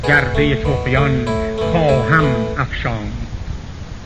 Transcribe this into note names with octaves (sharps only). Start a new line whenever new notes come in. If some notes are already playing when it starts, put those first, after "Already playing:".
B2 G#4
A3
B2
A3
A2 E4
E3 A3
A2 E4
E3 A3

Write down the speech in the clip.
گرده تقیان خواهم افشاند